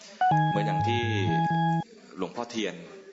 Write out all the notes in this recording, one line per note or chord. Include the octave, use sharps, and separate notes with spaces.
F#5
D#3 G#5
D#3
G#2
G#2
E3
E3